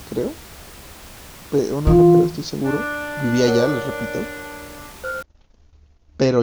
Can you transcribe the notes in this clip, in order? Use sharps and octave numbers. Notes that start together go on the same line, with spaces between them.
E3 F4
D4
A#4 C#5 F#5
C5 F6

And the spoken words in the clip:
creo. Pero no, no creo, estoy seguro. Vivía allá, les repito. Pero